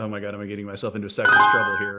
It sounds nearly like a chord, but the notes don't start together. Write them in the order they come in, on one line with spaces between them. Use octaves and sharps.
F#6 D#6 G6 G#5 C6